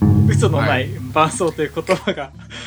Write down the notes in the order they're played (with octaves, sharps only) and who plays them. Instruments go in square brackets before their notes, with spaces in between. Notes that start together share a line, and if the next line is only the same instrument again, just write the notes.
[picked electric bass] F#1 G#2